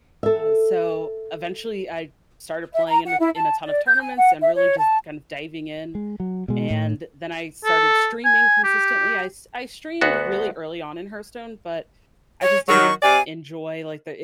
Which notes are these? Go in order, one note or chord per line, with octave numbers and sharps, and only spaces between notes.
A4 E5
E5
A#5
F#5
E4
A5
D5
G6
G#5
F#5
E5
C#5
A5
G#3
F#3
B2 G#3
A2
A4
G#5
G4
D2 B3 F#4
C#5
D#3 F#3 C#6
C3 D5 G#5